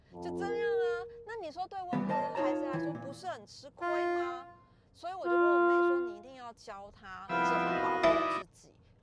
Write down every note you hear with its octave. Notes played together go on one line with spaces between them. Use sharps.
F2
A#4
E3 G3 B3
A#4 C5 D#5 A5
D#4 F4 C#5 A5 A#5
E3
A#2
F4
F4
C2 F3 B3 E5 F5 G5
F#4 D#5
E3 D#4 E4 D5